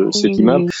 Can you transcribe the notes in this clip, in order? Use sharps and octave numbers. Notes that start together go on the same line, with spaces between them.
G#3
G3
F#3
F3